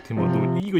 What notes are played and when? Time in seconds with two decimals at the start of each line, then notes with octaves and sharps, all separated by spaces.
0.16 C3 F3 C4